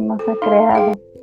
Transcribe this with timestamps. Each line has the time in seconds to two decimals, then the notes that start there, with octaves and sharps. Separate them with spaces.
0.19 A4
0.42 D#4 F5 C6
0.75 G#4 G5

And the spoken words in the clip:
nos ha creado.